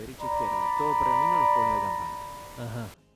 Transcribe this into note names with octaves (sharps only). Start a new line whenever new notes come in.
D5 A#5 B5